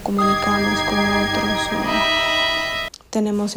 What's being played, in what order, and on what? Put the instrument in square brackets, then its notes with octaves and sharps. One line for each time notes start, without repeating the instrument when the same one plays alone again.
[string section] G1 G#6 C7 [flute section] D#4 G4 G5 [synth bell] D#6
[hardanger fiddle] D#5 E5 [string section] B5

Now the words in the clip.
comunicamos con otros o tenemos